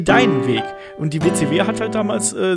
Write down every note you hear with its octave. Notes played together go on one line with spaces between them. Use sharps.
C#3 G3 G4 D5
G5
A2 G3 B3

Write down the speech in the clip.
deinen Weg. Und die WCW hat halt damals äh,